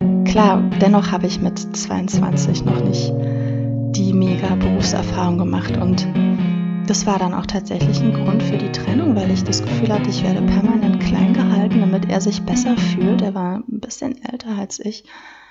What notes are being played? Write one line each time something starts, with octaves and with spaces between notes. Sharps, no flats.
F#3 A#3
F#3 A#3
F3 G#3
D#3 F#3
C#3 F3
B2 D#3
A#2 C#3
B2 D#3
F#2
F#2
F2 G#2
F#2 A#2
D#3 F#3
F#3 A#3
F3 G#3
C#3 F3
A#3
G#3
F#3
F3
B2 D#3
G#2 B2
F#2 A#2
G#2 B2
A#2 C#3
B2 D#3
D#3 F#3
F#3 A#3
G#3 B3
F#3 A#3
F3 G#3
B3
F#3 A#3
G#3
F#3 A#3
F3 G#3
B3
A#3
F3 G#3
F#3 A#3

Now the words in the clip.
klar, dennoch habe ich mit 22 noch nicht die mega Berufserfahrung gemacht und das war dann auch tatsächlich ein Grund für die Trennung, weil ich das Gefühl hatte, ich werde permanent klein gehalten, damit er sich besser fühlt. Er war ein bisschen älter als ich.